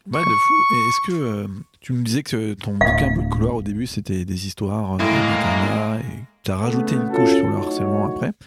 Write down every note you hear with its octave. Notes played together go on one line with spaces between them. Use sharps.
C#6
D1 F5
A2 G#3 A#3 E4
C#3 A3 B3
C#4 F4 F#4 A4
A2 F#3 D#4 C#5